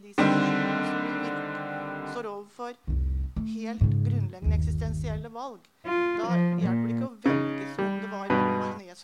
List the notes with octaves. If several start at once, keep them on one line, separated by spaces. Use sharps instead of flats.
D3 D#3 G3 C4
F1 C2
A3
G#2 C#3
G1 D#2
F4
F3
A#2
C#3 D#4
G3
G2 B2 B3